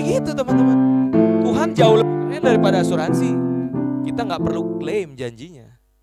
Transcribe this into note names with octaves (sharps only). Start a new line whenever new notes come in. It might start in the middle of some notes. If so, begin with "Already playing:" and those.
Already playing: D3 A3 D4
C3 G3 C4
A2 F3 A3
D3 G3 D4 F4
A2 E3 A3 C4 F4
C3 F3 B3
C3 G3 D4
A2 F3 A3 E4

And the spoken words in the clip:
gitu teman-teman, Tuhan jauh lebih keren daripada asuransi. Kita nggak perlu klaim janjinya,